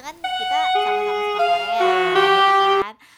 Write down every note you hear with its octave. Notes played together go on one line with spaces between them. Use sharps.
F#5
G#4
F5
F#4
G4